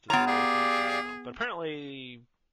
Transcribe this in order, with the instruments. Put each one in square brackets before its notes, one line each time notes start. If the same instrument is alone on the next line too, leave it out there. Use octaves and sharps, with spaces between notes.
[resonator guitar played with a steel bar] B3 A#5 [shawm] F4 [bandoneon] C#5
[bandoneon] G4 D5 F5 [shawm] G#4